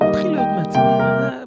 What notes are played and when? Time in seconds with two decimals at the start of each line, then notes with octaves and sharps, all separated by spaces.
0.01 D#3 G3 A#3 D#5
0.38 G5
0.75 C3 G3 A#3 G5
1.00 A#4